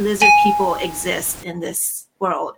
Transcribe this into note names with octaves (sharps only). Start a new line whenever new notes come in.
G#5